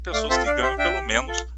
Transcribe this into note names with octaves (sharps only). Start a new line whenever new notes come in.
A3 D5 F5
C4 F4 A4 C5 E5
D4 D5 F5
G4 C5 E5
D4 E5 G5
G4
C4
F4 A4